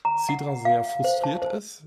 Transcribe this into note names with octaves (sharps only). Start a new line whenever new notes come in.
A#5
F#5
F5
C5
A5
C5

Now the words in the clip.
Sidra sehr frustriert ist.